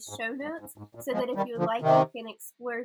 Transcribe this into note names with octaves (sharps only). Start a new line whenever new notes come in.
G#2
G#2
G#2
G#2
A#2
F3 G#3
D#3 G3
D3 F3
C3 D#3